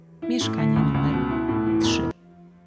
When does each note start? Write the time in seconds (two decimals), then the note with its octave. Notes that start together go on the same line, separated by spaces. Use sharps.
0.22 E4
0.40 A2
0.58 A3
0.76 C#2
0.94 C#2
1.12 B2
1.30 E4
1.48 A2
1.66 E3
1.84 E1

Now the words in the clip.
mieszkanie numer 3.